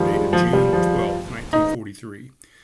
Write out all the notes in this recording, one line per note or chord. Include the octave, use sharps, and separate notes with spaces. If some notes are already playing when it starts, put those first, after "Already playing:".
Already playing: D#3 F3 G3
G#3
F3
G3
F3
D#4